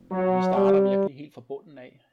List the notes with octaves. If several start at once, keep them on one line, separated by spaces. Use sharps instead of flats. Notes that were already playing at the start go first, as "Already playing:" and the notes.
F#3
G3